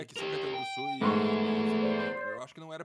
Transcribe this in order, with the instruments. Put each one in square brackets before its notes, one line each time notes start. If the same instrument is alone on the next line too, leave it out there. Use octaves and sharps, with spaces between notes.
[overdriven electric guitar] G4 A#4
G5
[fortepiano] G#2 C6 C#6 [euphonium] A3 [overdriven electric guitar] B3 G#4
[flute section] C5 D5